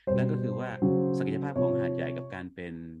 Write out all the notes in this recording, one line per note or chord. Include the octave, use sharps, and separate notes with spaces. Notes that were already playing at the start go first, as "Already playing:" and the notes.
B2 G3 C5
C#3 F#3
C3 F3 C#5